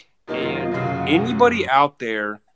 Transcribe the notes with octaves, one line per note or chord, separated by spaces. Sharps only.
F#2 D#3 F#3 A#3 D#5
F4
F4
D#5
F#1 F#2 C#3 F#3 F5
F5
F#5
F#1 F#2 C#3 F#3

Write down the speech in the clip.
And anybody out there